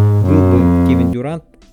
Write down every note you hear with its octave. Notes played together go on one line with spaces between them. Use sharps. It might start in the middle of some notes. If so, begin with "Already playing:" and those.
Already playing: G#2
F#2
F2